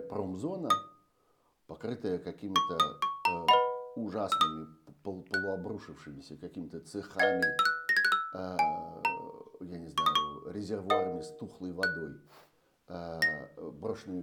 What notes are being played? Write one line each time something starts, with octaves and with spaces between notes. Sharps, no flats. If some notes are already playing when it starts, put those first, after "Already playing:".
Already playing: B4
D#6
C#6
D#6
C#6
A#5
B4 D#5 F#5 B5
E6
D#6
F#6
B4 D#5 F#5 G#6
G#6
E6
F#6
A#6
G#6
F#6
E6
G#5
A#5
C#6
D#6
C#6
A#4 D#5 F#5 D#6
F#6
A#6